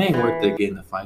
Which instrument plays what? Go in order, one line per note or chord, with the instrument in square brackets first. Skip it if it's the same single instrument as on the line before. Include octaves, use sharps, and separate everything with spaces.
[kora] E3